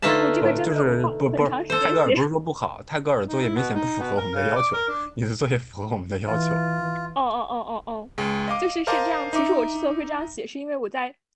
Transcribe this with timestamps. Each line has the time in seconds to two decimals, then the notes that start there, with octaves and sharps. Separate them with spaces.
0.02 D3 A3 D#4 F4 B4 A5
1.70 A4 C5
3.29 D#4
3.42 E4
3.55 B2
3.75 D#4
3.99 B2
4.17 A#4
4.34 C#3
4.55 D5
4.73 A#4
4.88 D4
6.27 E3 F4
8.18 C#2 G#3
8.48 D#5 F5 D6
8.87 A#4 C5 D#5 F5 A5 D6
9.33 D#4 E5 D6